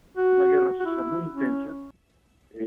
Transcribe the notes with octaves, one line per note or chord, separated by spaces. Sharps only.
F#4
F#4
E4
C#4